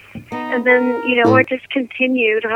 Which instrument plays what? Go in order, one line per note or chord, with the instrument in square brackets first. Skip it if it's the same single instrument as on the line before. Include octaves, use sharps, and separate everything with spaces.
[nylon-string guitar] B3 [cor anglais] D#4
[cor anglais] A#4
[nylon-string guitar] A2 A4 [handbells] E4